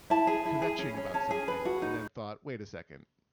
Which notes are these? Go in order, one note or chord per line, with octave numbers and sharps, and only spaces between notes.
E4 A5
G#4
E4
G#4
C#4
C#4
C#4 A5
G#4
B4
F#4
D#4